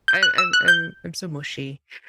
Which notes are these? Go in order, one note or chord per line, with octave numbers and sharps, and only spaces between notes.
G6
F#6
E6
F#6
G6